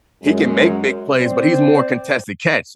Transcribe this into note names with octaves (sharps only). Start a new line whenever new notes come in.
F#2 G#3
C4 C5 D5